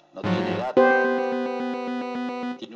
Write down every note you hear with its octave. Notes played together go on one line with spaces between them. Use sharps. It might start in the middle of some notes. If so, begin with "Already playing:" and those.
G#2 F3 F#3
B3 G4 C5